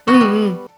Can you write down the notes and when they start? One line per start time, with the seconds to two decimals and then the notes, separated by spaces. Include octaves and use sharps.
0.08 F#4
0.14 B3
0.21 G3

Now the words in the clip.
うんうん。